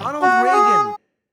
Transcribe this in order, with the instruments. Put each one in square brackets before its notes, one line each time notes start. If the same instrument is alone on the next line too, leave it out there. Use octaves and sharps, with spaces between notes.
[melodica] F#4
F#4
G#4